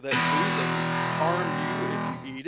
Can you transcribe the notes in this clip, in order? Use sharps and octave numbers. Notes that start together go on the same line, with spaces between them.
E2 B2